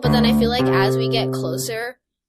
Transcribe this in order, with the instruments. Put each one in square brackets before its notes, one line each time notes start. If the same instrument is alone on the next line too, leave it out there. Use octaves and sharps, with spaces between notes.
[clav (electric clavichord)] D2
C3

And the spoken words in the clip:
But then I feel like as we get closer,